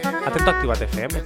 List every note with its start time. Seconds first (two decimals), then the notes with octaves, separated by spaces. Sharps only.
0.04 C#4
0.13 E4
0.21 G#4
0.29 A#3
0.38 F#4